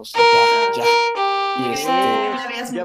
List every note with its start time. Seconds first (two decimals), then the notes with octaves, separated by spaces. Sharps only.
0.15 A#4
0.83 A#4
1.16 G4
1.85 C4